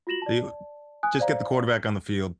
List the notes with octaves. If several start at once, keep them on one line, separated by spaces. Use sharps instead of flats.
F4 F#4 A#6 E7 F#7
D5 A5
G#5 D#6 F#6
C5 D5 F5 A#5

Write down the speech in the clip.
You just get the quarterback on the field.